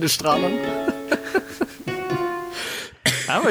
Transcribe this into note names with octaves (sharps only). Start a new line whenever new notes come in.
C#4 G#4 A#5
A4 E5
F#4
F4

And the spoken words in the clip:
den Strahlern? Aber